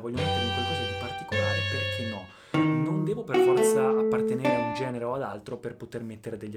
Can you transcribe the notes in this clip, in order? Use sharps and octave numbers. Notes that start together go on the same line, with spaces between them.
F#2 G4 B4 G5
G2 C5 C#5 A6
D#3
F#4
A3
D4